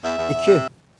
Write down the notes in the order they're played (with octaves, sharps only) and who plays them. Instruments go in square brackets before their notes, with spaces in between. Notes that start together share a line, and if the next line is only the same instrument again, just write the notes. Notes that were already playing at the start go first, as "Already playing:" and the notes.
[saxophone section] E2 E5
E2
E2
C3